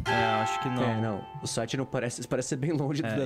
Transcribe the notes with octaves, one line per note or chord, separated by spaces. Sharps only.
F4 G4 A4 G#5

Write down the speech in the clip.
É, acho que não. É, não. O site não parece, parece ser bem longe É, da...